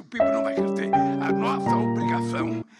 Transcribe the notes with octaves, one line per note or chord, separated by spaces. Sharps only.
C#4 E5
G3
C#3 G5
G3
A#2 A#5
A#2
E4